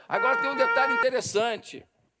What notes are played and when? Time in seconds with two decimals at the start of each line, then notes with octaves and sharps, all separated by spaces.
0.13 A#4
0.56 A#4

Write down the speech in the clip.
Agora tem um detalhe interessante.